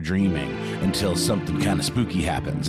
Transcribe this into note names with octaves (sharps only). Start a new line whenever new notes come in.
A2 E3 G4 B4
F4 A4
F2 E3 D4 F4
G2 D3
E2 D3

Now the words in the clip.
dreaming until something kind of spooky happens